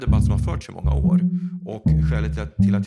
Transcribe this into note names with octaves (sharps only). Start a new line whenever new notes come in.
C#2 G2 A#2
C#2
F3 F#3
C#2 D#3 A3
G#2 G3